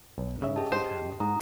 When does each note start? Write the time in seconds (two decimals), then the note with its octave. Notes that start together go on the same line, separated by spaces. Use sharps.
0.18 B1
0.42 C#3 E5
0.56 G4 G#4 D#5 A5
0.72 C5
1.20 G#2 A#5 D#6